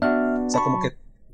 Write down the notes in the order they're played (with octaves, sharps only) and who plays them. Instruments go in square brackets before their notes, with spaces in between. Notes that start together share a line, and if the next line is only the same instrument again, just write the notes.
[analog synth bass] B3 [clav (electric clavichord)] D4 F#4 [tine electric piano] E5 F6
[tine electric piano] A5 B5 C#6
[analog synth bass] F#3